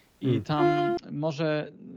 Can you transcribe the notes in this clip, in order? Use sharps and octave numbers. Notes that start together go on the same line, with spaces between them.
F4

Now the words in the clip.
i mm. tam może,